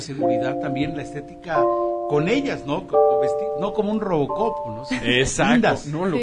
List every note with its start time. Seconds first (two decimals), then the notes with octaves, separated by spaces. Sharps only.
0.19 D4 F4 C5 F5
1.55 F4 D5 F5 C6
2.93 A4 D5 G5 D6
4.29 G4 D5 A5 C6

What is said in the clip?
seguridad, también la estética con ellas, ¿no? Co- co- vesti- no como un Robocop, ¿no? Exacto, no lo Sí.